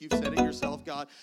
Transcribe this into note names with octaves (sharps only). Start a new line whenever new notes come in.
A3 B4
C#5
B2 B3 B4
C#4